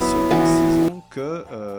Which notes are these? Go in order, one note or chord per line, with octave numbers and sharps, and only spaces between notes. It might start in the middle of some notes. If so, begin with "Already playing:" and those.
Already playing: F#3 B3 E4
E3 B3 F#4